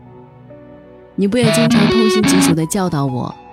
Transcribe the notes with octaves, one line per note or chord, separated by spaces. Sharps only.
D#3 E5
E3 A#3
F#4
E2 C#4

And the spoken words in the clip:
你不也经常痛心疾首地教导我